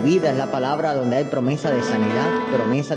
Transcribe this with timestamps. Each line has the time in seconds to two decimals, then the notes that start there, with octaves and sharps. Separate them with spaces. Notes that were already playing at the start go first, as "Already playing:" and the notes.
Already playing: E3
0.23 G#3
1.64 A3
1.72 B3
1.80 A3
1.87 B3
1.94 A3
2.02 B3
2.10 A3
2.17 B3
2.25 A3
2.33 B3
2.40 A3
2.47 B3
2.55 A3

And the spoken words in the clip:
vida, es la palabra donde hay promesa de sanidad, promesa